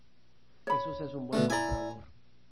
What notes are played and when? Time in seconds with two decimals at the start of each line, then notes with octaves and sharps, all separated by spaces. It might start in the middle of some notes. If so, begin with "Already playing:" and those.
0.67 C#5 B5
1.33 B2 D3 A3
1.50 E4 D5 G#5 A#5